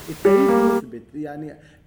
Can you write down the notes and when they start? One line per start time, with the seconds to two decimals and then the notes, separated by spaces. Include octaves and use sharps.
0.25 G3
0.48 A#3